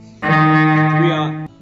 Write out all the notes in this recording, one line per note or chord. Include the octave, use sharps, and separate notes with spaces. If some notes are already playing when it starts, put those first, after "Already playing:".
D#3